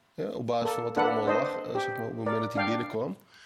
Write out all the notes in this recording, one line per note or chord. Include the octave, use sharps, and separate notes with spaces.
A#3 A4
A#3 D4 A4 B4 F#5
D4 C5 D#5
G4
A#4 D5
D4 F5 G5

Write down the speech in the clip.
Ja, op basis van wat er allemaal lag, zeg maar, op het moment dat hij binnenkwam.